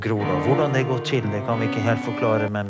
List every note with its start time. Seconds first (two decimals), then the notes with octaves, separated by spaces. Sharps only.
0.16 D3 D#3
0.48 F4
0.77 D#3
1.18 C3
1.51 B3 C#4
2.01 D4